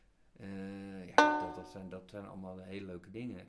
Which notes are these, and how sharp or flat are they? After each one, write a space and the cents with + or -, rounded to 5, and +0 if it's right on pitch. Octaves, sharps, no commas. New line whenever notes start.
F#3 +0 D4 +45